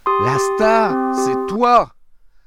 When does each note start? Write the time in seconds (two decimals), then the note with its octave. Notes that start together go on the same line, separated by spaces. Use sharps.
0.06 G4 C6 D#6
0.35 G4
0.62 G4
0.90 C4
1.18 G4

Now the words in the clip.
La star, c'est toi.